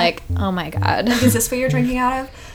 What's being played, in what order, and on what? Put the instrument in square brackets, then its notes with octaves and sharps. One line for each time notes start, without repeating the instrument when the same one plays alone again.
[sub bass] F2
G2
G#2
D3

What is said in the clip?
like, oh my god. Like, Is this what you're drinking out of?